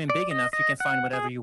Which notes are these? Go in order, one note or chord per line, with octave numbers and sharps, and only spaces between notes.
D5
D#5
D#5
F#5
G#4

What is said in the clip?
in big enough, you can find whatever you